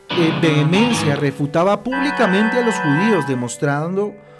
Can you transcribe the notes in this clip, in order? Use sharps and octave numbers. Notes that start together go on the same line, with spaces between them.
C3 F3 G#3 D4 B4
C#3 C#4
F#2 B2 D#3 C4 G#5 A#5
G#2 D#3 E3
F#3 B4 G#5 A5 B5 G6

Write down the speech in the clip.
eh, vehemencia refutaba públicamente a los judíos, demostrando